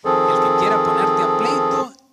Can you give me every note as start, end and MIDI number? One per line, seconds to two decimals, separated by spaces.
0.05 1.80 51
0.05 1.80 53
0.05 1.80 60
0.05 1.80 68
0.05 1.80 69